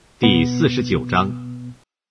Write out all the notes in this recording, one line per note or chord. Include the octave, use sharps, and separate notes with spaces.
B2 B3